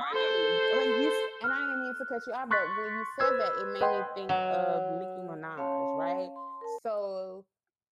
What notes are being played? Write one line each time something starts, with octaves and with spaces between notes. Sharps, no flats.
A4 C5
F6 F#6
C6 C#6 F#6 A6 B6
B4 C5 E6 G#6
B4 D#5 F#5 G5 C6
F#3
C#4 C#5 F5 A5 C6
C6
A#4 A5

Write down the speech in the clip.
right. I just like you, and I didn't mean to cut you off, but when you said that, it made me think of Nicki Minaj, right? So